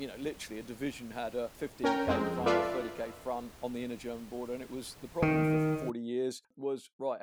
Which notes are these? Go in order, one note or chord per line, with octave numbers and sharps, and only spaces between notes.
C#4 A#4 G5
F2 G#3 C4
F4 A4 B4 D5 E5 F5
D#3